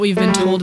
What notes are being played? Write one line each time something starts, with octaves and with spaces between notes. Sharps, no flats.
A3
G3
F#3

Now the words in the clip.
we've been told